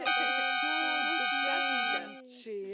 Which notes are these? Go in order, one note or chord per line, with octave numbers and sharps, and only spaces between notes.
F#5 G5 D#6